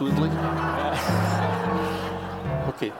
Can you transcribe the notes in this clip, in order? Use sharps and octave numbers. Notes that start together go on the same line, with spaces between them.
E2 D#3 G3 A#6
B5 C#6 E6 F#6
G#2 F3 C4
A4 A#4 A5 A#5
F#1 C#6
D2 C3